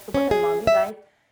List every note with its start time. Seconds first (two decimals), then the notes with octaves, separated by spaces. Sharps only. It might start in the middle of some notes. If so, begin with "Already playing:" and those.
0.14 C#4
0.31 G#4
0.67 E5